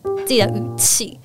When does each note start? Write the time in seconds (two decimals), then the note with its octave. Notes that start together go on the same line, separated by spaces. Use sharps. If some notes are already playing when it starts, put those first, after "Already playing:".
0.05 G4
0.40 A#2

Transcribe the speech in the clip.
自己的语气。